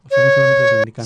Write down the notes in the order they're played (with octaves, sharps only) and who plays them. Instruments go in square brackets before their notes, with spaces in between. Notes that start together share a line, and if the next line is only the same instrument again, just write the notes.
[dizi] C#5